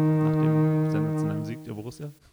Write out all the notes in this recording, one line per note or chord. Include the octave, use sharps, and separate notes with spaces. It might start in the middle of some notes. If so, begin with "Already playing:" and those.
Already playing: D#3